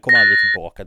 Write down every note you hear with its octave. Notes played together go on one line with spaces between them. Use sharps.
A#6
F#6 A6